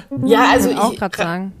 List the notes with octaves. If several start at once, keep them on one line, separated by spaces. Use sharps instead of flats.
C#4
B2
C4
C#4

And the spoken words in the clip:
Ja, also ich, grad sagen.